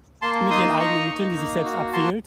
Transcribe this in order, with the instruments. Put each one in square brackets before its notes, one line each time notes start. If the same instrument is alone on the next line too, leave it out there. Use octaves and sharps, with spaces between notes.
[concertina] A#3 A5 C6
D#4 C6 D#6
D#4 A#5 C#6
D#4
A#3
F#4
A#3 A5 C6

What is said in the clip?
mit ihren eigenen Mitteln, die sich selbst abwählt.